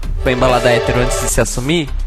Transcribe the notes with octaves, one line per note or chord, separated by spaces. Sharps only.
G4 A4 C#5 D5 E5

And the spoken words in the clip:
foi em balada hétero antes de se assumir,